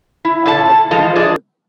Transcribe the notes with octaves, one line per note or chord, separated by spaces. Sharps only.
E4
A#2 E4 A4 A5
F3 G#3 F4 A4 C5 D#5
D4 G#4 D5 D#5